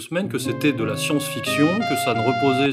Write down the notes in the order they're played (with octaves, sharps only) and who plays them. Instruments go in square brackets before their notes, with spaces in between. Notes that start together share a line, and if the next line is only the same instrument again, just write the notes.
[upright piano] A#2
C3
[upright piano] A#2 C#3 [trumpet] C5
[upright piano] C3 D#3 [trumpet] C#5
[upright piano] G#2 C3 [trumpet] D#5
[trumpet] F5
[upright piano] G2 A#2 [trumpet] F5